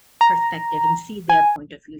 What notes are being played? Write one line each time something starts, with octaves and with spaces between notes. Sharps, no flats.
A#5
G#5